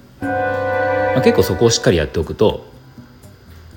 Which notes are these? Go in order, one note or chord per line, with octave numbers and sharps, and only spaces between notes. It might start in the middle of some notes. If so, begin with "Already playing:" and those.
G2 C#4 D4 B4 C5 F#5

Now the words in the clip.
まあ、結構そこをしっかりやっておくと、